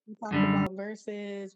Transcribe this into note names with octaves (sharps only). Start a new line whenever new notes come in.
F#2 D3 G3